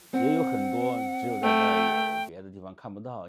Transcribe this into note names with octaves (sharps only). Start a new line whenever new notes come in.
C4 F#5
A3 G5